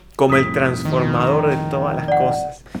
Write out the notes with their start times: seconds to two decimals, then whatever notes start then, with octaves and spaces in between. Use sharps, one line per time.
0.30 F2 A2 D#6 B6
0.85 D#3
2.08 D5 F#5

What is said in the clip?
como el transformador de todas las cosas,